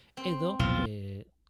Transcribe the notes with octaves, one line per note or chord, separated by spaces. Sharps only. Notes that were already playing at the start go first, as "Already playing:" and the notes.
C4
B1 E2 A#2 F3 F4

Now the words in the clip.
edo e,